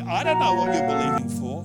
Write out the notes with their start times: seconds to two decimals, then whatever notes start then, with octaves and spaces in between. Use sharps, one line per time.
0.24 F#4 A#5
0.45 C#5
0.66 F#4 F5
0.87 A4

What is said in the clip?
I don't know what you're believing for.